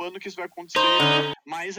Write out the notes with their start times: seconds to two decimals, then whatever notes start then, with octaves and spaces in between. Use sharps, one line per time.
0.76 D#4 C5
1.00 D3 C#4